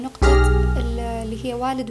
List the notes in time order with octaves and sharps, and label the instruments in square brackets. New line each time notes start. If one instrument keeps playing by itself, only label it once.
[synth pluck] B1 G4 G#4 F6 A#6